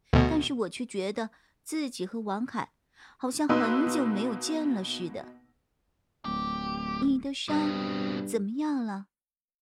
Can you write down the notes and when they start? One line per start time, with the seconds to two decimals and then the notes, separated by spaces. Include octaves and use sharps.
0.13 D2 B2
3.49 B2 A#3 D#4 B4 C6 E6
6.25 D1 G4
7.48 G2 B2 C4